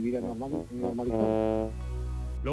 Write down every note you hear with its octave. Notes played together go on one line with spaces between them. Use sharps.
F#2
E2
F#2
A2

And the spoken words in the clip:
vida normal, normalizada. Lo